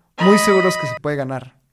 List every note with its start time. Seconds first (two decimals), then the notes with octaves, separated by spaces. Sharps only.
0.19 D#5 B5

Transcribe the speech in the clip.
muy seguros que se puede ganar.